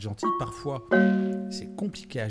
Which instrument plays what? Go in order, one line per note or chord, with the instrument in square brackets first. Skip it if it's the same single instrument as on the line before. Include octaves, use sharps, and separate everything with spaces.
[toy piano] F4 C#6
[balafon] G3 A#3 [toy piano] F#4 C#5 F5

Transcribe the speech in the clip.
gentil, parfois c'est compliqué à